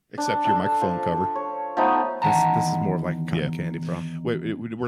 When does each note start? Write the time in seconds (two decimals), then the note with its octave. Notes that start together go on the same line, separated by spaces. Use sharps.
0.18 D4
0.44 D4 A4 F5 A5
0.81 F3
1.35 C#5
1.77 F3 A3 B3 D#4
2.22 E2 D#3 F#5 A5 A#5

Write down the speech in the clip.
except your microphone cover. That's this is more of like cotton Yeah. candy, bro. Wait, wait, we're